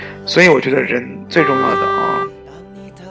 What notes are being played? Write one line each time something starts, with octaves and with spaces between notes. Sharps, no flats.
G4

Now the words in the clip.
所以，我觉得人最重要的啊。